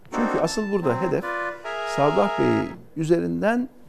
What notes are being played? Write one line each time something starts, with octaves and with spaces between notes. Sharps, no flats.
A#3 C4 D4 D#4 F#4 A4
A5
F#3 C4
F4 B4 D5
G#4 A#4 E5 G#5 A#5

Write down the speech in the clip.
Çünkü asıl burada hedef Sadullah Bey üzerinden